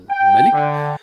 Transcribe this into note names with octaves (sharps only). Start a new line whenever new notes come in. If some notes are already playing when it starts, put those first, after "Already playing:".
G5
D3